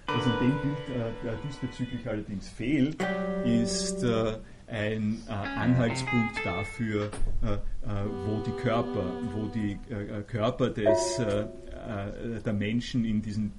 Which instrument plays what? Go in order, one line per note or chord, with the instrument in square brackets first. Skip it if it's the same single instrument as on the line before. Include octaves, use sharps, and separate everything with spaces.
[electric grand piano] D3 A#4 D6 [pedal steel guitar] B4
[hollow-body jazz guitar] F#3 G3 G4
[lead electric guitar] C#4
F2
C3
G#4
A4
[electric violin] B3 [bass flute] G4
[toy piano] F4 F#4 C#5 E5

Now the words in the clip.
Was an dem Bild diesbezüglich allerdings fehlt, ist ein Anhaltspunkt dafür, wo die Körper, wo die Körper des, der Menschen in diesen